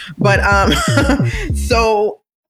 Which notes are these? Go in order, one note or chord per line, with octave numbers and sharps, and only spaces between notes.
B2
C2
C2
B1
A2
A#1
A#2
D#1
C#2
A#1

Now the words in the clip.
But um, so,